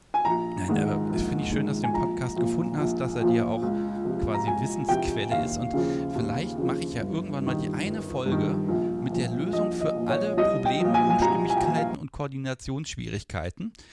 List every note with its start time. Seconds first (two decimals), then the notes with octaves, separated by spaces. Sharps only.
0.14 G#5
0.25 A#1 A#5
0.68 G#2 D#3
1.10 A#1
1.52 G#2 D#3
1.84 G#5
1.94 A#1 A#5
2.36 A#2 F3
2.78 A#1
3.21 A#2 F3
3.62 C#2
4.05 C3 F3
4.34 A#5
4.47 C#2 G#5
4.89 C3 F3 G5
5.31 D#2 F5
5.74 C#3 F3
6.15 D#2
6.58 C#3 F3
7.00 G1
7.42 G2 D#3
7.85 G1
8.26 G2
8.31 D#3
8.69 A#1
9.10 A#2 F3
9.53 A#1 D#5
9.81 D#5
9.95 A#2 F3
10.09 C#5
10.37 C2 D#5
10.65 G5
10.80 A#2 F3
10.94 G#5
11.10 G#5
11.21 C2 A#5
11.50 G#5
11.57 G5
11.64 A#2 F3 G#5
11.77 F5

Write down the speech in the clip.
nein, aber es finde ich schön, dass du den Podcast gefunden hast, dass er dir auch quasi Wissensquelle ist und vielleicht mache ich ja irgendwann mal die eine Folge mit der Lösung für alle Probleme, Unstimmigkeiten und Koordinationsschwierigkeiten,